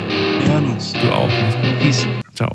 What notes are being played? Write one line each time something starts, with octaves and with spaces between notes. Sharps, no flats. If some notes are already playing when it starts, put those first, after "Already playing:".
Already playing: G#2 F3
D#4 G4
B2 D4 F4
D4 F4
G#3 C4
G#3 C4
G#3